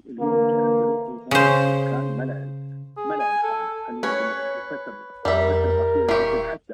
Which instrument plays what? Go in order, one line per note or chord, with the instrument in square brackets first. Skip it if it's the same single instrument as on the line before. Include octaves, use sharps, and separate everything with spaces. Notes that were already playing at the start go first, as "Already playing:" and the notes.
[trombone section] D3 E3 A#3
[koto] C#3 C5
[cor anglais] G#4
G#5
A4
[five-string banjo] C#4 [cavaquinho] B4 C#5
[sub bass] F2 [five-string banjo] G3 E5 [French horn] A#4
[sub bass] D#1 [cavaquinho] E4 C6 C#6 [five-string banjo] F4 G4